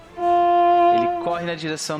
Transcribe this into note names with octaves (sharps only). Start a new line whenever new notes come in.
F4